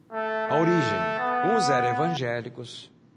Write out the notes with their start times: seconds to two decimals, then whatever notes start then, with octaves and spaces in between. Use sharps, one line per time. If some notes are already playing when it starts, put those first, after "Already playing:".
0.11 A3
0.48 A3
1.19 B3